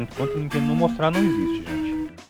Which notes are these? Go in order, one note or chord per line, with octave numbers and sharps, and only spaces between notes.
G#4
A#3
E4
D#4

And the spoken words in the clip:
Enquanto o Nintendo não mostrar, não existe, gente.